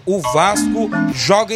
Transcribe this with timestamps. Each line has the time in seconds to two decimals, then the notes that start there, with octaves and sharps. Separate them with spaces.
0.24 D#5 A5 B5 C#6
0.54 A3 B3 D4
0.92 E3 G#3 C4 D4